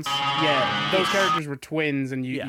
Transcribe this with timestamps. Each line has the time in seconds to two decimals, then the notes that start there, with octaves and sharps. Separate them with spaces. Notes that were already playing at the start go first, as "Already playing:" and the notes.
0.06 C#3
0.22 C#3
0.38 C#3
0.49 A#2
0.60 G#2
1.04 A#2
1.20 D#3